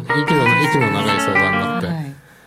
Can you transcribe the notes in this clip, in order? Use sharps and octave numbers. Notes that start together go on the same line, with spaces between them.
D3 A#4
D#3 A#4
C4 B4
D#3 A#4
C#3 A4
A3
A4
C#4
D3 G4
A#3